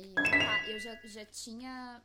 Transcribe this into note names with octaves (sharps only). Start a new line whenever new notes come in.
G#6
E7
B6
F7